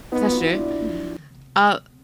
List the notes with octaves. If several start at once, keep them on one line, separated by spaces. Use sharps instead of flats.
B3 D#4
F4
F#4
E4
D4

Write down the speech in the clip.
þessu. Að